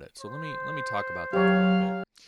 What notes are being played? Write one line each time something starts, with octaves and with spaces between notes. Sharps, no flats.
C5
F#3 G4 C#5 F5